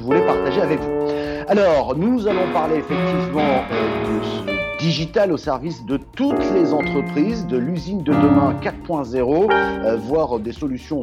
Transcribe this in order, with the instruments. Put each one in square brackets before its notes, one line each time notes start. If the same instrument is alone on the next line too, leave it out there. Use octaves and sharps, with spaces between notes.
[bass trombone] F#2 [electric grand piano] A4
[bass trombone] D3
[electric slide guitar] B3 F4 G#4
F3 F#4 C#5
G3 G#3 A#3 C#4
A2 A#3 C#4 F#4 G#4
D5
[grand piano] A#3 C#4 D4 E4 F#4 G#4
F3 C7
F2 G#2 C#3 D4
[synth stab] G3 C#4 A#4 G5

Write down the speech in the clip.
voulais partager avec vous. Alors, nous allons parler effectivement euh, de ce digital au service de toutes les entreprises, de l'usine de demain 4.0 euh, voire des solutions